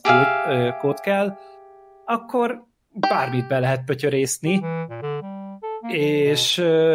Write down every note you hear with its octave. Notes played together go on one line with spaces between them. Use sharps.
G4 G#4 E5 F5
G4
G4
E3
A#2
D3
G3
A4
A#3
F3
B2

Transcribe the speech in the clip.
kód, ö, kód kell, akkor bármit be lehet pötyörészni, és,